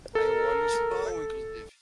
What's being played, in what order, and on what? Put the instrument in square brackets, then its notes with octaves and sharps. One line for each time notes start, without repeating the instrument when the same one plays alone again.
[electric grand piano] A4 [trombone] A#4